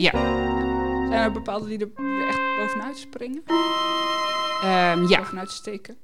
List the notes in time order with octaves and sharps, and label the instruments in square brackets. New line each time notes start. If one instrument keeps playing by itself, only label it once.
[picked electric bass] C#2 [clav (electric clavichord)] A#3 B4 D5 [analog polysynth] C4 A#5 [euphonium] F#4
[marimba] C#4 [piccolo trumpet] C5
[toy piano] E4 F4 [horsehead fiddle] D#5 [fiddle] C6 [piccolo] E6